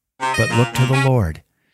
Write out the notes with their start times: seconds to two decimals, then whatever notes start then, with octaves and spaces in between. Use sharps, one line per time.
0.20 C3
0.33 D#5
0.50 A#2
0.73 A#2
0.93 C#4